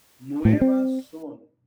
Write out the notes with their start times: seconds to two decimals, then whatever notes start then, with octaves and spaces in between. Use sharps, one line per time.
0.45 A2
0.53 D4
0.61 C4